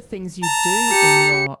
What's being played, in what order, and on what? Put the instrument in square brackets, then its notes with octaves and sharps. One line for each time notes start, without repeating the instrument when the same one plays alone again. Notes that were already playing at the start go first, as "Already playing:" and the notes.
[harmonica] A5 A#5
[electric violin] G4 C#7